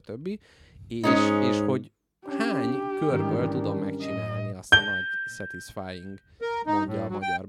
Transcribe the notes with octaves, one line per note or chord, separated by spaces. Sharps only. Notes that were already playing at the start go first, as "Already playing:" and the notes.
G#2 G#3 C#4 D#4
C#4 D4 G4
G#2 D#3 E3 G3 C#4 D4 A#4
A2 D#5
G6 G7
A#4
D#4
A2
F#3
G5